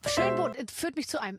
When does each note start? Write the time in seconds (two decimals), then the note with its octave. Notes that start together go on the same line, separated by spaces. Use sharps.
0.06 D5
0.17 B2 G#3 C5 E5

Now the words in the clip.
Schön bunt, äh, führt mich zu einem.